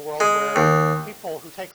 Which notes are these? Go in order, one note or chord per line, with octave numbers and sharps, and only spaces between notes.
G#3
D#2